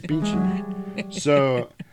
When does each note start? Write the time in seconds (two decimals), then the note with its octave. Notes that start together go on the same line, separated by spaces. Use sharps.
0.11 E3
0.22 G#3
0.33 F#3
0.44 G3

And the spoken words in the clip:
pinchy. So